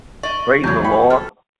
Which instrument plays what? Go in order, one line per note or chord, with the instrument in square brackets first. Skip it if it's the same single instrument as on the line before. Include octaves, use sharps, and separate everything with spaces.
[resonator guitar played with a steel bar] D5 D#5 [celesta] C#6
[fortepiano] E2 F#3 [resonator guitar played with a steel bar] C#3 F3 [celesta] G6 G#6
[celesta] G5 [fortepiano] B5
[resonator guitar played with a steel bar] A4 [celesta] F6